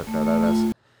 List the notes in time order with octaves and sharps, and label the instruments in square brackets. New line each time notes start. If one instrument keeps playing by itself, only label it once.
[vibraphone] A3
A3
F4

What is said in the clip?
aclararas